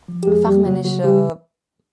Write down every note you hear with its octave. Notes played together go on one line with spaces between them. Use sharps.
F3
G4
F2 G#3 G#4
G3 A#3 G4
C#3 F#3 F#4
C#3 F#3 F#4
C#3 G3 G4